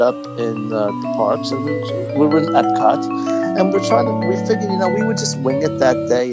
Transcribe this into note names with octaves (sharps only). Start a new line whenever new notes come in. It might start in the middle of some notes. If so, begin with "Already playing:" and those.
Already playing: C#5
D4
B2
D4
D4
D4
B3
C#4 E5
A2
C#4
A2
A2 B4
A2
C#5
A2
D5
G#3
E4 B4
E4
E4 F#5
C#4
E4
C#4
E4 E5
F#3
D4 D5
A2
D5
A2 C#5
A3
F#3 B4
F#3
F#3
A3
D3 B4
D3
D3
D3
F#2 C#5
E4
E4
D5